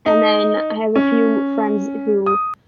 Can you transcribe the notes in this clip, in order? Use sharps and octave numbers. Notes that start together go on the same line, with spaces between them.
D#4
C#4
D#6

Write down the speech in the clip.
And then I have a few friends who